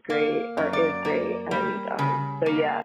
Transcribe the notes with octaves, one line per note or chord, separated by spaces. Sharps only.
A#3
F#2
D5
A#3
G3
C#3
A#3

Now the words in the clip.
great or is great and um so yeah,